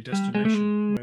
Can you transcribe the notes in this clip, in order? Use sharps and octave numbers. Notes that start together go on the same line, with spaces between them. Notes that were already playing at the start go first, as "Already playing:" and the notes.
G3
G#3
A3
G#3